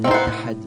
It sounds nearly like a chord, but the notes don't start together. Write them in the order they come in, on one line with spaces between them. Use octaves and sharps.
C4 D#4 C5 B3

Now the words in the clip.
نتحد